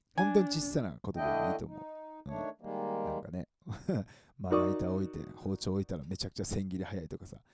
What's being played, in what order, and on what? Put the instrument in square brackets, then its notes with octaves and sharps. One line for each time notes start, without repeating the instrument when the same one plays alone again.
[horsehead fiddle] D4 [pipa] G#5
[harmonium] D3 A3 D4 E4 D#5 G5
D#4
D#3 A3 D4 C#5
D#3 G3 G#3 A#3
[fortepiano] D#4 F#4 A#4 D5 C#6 D#6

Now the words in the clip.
本当に小さなことでもいいと思う。うん。なんかね、まな板置いて、包丁置いたらめちゃくちゃ千切り早いとかさ。